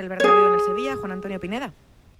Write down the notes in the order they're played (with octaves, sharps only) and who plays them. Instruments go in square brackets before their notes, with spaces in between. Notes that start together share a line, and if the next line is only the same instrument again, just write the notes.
[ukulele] G#4 C#5